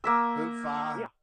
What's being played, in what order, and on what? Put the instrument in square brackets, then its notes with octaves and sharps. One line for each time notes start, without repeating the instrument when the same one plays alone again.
[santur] A#3 E5 E6